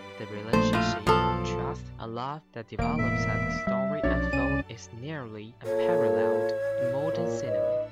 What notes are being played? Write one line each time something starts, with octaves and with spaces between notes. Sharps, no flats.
A#1 A3 C5
A2 F4
B1 F3 A4
E1 A#3 D7
A2 E5
G3 E5
B1 F3 C#4 D4 C#5 D5
C2 C#4 D#7
A#3 F4 A4 C#5
A#2
B4 D#5